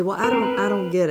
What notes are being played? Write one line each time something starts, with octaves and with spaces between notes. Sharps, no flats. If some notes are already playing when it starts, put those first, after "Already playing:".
A#4
C4
B4